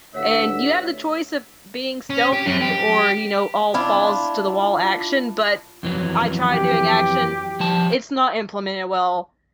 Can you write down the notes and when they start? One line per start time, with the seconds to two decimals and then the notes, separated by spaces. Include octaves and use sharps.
0.14 A1 D2 C#5 E5 F#5 E6
2.10 C#4
2.33 G4
2.46 F#2
2.61 G4
3.74 D4 E4 F4
5.83 F2 E3 F#3
6.53 G4
7.60 F3 G3 A5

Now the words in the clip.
And you have the choice of being stealthy or, you know, all balls to the wall action, but I tried doing action. It's not implemented well.